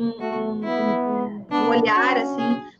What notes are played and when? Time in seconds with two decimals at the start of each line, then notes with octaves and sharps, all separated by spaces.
0.20 A3 F#4
0.64 B3 E4
1.51 B3 D4
1.95 C#4 F#4
2.39 G#4